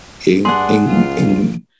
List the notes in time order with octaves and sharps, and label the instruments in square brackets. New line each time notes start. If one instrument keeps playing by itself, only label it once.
[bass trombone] G2 [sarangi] D4 [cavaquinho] G#4 F#5 [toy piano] C6
[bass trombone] C#2 [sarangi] F4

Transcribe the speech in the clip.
en,